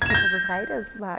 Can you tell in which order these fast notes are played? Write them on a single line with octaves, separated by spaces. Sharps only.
G#6 E7 A#6 G6